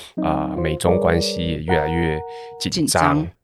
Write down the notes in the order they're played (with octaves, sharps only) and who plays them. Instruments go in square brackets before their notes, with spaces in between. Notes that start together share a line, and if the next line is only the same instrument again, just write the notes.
[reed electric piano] F#3 C4 D#4
F4 C5
G3 G#4 A#4 B4 C#5 D5
A#4 F#5 A#5